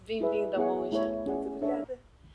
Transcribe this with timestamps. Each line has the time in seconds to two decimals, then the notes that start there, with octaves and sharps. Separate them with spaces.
0.20 E4 G#4 B4 E5
0.56 B3 E4 G#4 C#5 F#5
0.92 A3 E4 A4 C#5
1.26 C#4 G#4 D5 F#5
1.62 D4 A4 C#5 E5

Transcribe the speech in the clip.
Bem-vinda, Monja. Muito obrigada.